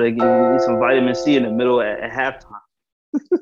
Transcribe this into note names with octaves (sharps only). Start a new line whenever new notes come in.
F4 C5 E5 F#5 A5 E6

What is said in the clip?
They need some vitamin C in the middle at, at halftime.